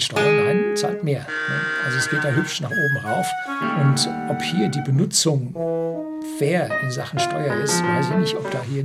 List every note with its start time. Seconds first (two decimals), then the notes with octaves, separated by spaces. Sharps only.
0.16 G#3
1.28 D#3
2.71 G#6
3.06 F#5
3.47 C#4
3.61 D#2 G3 A3
3.93 F#5
5.56 E3
5.95 D#4
6.70 D#5
7.17 F4
7.50 G#3
7.68 F3
7.84 F3
8.11 A3
8.45 G3